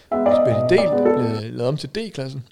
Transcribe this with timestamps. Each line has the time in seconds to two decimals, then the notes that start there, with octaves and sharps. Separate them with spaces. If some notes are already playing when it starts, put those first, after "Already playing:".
0.11 G#3 B3 E5
0.26 D5
0.31 D#5
0.51 B2 D#5
0.78 D5
0.92 G#3 B3
1.05 A4